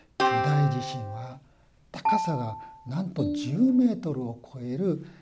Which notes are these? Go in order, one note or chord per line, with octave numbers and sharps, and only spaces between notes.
C4 G4
A5
D4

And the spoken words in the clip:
巨大地震は 高さがなんと10メートルを超える